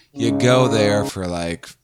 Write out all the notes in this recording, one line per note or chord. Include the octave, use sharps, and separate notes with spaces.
C#3 G#3 C#4 D#4 G#4